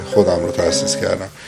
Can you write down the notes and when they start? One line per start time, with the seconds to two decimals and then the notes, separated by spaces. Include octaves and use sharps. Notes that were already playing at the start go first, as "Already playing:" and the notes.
Already playing: C3 G3 C4
0.12 C5
0.59 D#5
0.69 C#3 G#3 C4 C#5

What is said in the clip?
خودم رو تاسیس کردم.